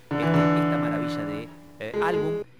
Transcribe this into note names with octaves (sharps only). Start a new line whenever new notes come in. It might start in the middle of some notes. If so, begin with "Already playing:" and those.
D3
E3
D3
G#3
G#3